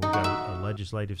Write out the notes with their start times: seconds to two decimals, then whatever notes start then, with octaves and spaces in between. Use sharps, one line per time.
0.02 D#4
0.13 F#4
0.24 E5